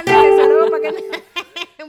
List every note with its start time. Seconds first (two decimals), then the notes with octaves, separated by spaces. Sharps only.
0.07 G4 A4